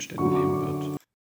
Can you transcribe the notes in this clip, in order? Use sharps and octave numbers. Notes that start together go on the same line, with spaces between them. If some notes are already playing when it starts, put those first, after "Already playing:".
F#2 D3 F#3 C#6
D6